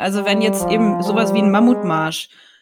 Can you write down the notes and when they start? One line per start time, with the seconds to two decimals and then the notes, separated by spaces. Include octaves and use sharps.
0.14 G3
0.59 F3
1.05 G3
1.52 G#3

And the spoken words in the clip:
Also wenn jetzt eben sowas wie ein Mammutmarsch,